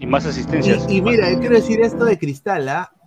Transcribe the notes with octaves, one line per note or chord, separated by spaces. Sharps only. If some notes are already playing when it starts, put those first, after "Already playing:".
Already playing: E1 D2 D3
D2 C3 E3
E2 D3 C4
E3 G3